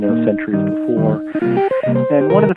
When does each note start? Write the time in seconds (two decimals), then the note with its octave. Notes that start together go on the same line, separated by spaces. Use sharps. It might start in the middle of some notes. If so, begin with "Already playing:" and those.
Already playing: D#4
0.09 A#2 A#3
0.53 G2 D#3 G3 D#4
0.97 G2 D#3 G3
1.35 D#4
1.42 C3 G3 A#3 F4
1.57 G4
1.71 C5
1.83 C3 G3 A#3 D#5
1.95 C5
2.21 G4
2.30 C3 D#3 G3 A#4